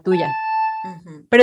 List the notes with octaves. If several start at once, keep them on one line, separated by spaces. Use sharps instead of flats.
A5